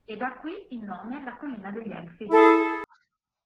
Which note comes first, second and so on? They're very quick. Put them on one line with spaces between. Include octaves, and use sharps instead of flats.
E4 A4 G#4